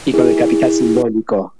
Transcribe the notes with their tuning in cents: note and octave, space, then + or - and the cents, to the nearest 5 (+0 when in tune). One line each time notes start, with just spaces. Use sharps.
E4 -15 G#4 -35